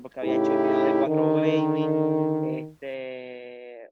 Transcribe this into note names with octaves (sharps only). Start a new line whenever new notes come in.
A2 C#3 D#4 E4 G4
D3 D#3